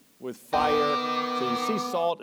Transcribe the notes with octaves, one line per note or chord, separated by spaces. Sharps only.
B3 A#4 D#5 G5 D6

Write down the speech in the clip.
with fire. So you see, salt,